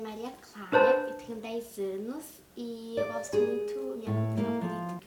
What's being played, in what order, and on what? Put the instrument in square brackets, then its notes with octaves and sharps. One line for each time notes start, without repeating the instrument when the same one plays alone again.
[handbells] D4 B4 C5 A5
[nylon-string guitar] D5
G#4
A2
A#3
F3